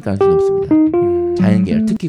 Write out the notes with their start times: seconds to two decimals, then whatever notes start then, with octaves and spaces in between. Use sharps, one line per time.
0.21 G4
0.71 D#4
0.94 F4
1.40 F#3
1.71 A3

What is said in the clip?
가능성이 높습니다. 음. 자연계열, 특히